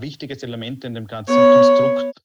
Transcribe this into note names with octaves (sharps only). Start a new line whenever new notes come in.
B3 C#5